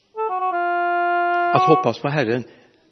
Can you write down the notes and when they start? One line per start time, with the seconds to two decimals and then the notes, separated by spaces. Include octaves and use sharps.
0.17 A4
0.30 F#4
0.40 F#4
0.52 F4
1.56 F#4